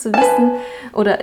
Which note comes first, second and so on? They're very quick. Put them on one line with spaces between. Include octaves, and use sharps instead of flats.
A5 G#5 B4